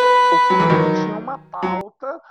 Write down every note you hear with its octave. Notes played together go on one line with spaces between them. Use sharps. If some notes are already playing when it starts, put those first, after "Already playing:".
Already playing: B4
F#3
E3
D#3 F#3
F#3